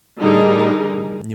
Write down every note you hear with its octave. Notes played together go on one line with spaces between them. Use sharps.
D3 G3 D#4 G#4 A#4